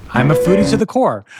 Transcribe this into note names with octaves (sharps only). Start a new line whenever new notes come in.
D3 A3 B3 E4 F4
B4
D4 B4 C5
D#2 A#2 C#3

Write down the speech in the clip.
I'm a foodie to the core.